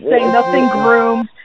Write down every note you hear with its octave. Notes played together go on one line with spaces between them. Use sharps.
C5 G5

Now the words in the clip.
to say nothing groomed.